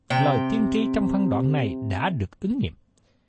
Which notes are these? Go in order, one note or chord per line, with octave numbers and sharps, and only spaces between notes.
C3 C4 G5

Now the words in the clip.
lời tiên tri trong phân đoạn này đã được ứng nghiệm.